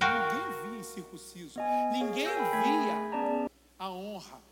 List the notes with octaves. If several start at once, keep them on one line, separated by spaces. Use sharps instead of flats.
F#4 A#4 F5 G5
B3 D#5 G#5
G#4 C#5 F5
A#4 F5 G#5 E6 G6 A#6
G5 B5
A3 G#4 G#5 B5 G#6 B6
B3 C#4 G#4 D5 A5 A#5